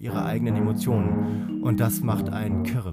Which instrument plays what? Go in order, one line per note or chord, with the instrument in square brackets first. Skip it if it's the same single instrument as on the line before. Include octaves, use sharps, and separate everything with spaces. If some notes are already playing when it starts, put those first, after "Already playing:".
[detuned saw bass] G2 [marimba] E3
[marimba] A#3
[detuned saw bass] G#2 [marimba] A#3
[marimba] G3
[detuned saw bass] G#2 [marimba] E3
[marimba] A#3
G3
D#4
G3
E3
[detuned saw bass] G2 [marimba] A#3
[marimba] A#3
[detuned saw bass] F#2 [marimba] A#3